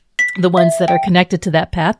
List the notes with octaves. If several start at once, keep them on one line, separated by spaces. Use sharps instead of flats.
B6
E5
G5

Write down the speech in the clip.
the ones that are connected to that path.